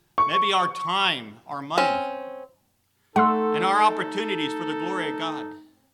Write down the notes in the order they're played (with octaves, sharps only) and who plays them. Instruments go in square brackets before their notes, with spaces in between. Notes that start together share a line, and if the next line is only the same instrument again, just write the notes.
[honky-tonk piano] C#6
[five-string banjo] C4 C#4
[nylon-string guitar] A3 [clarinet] D#4 [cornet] A4 [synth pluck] F#5 C6 E6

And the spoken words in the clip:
maybe our time, our money and our opportunities for the glory of God